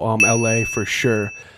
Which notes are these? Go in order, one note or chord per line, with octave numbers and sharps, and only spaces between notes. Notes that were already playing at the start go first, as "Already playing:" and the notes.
E7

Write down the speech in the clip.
Um, LA for sure.